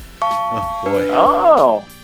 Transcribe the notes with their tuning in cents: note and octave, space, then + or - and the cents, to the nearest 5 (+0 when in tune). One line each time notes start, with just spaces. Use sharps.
F5 -25 A5 +0 C#6 +15
D4 +0 B4 +0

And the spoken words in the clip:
Oh boy, Oh.